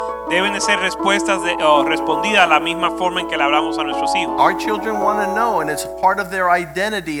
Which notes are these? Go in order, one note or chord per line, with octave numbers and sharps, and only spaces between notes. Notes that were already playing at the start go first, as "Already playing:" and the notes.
Already playing: A3 B4
C#5
D#4
A4
A3 A4
E4
G#3
C#4 E4
A4
A3 B4
D#5
E4 D#5
E5
A3 E5
E4 E5
E5
A3 F#5
C#4 E4 G#5
A5
G#5
G#3 A5
B5
D#4 A5
F#5
G#5
F#5
F#3 E5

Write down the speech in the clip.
deben de ser respuestas de, respondidas a la misma forma en que le hablamos a nuestros hijos. Our children want to know, and it's part of their identity.